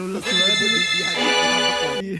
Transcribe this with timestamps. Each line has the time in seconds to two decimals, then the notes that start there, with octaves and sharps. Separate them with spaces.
0.24 E6 A6 C7
1.15 B3 G#4 D5 F#6